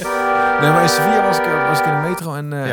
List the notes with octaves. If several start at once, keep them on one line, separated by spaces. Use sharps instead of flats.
B3 G4 A#4 D5 G5